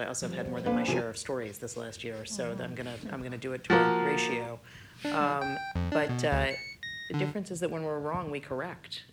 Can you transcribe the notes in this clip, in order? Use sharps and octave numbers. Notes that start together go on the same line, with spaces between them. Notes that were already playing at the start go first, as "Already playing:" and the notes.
F3 G3 C4
A#3 C4 D4 A4 B4
C3 F3 F#3 B3 A4 A#4 G#5
F3 A#3 F#4 F#5
D4
G5
F2
D4
B2
D2
C#7
A#6
D3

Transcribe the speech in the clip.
I also have had more than my share of stories this last year. So mm-hmm. I'm gonna I'm gonna do it toward ratio. Um, but uh, the difference is that when we're wrong, we correct.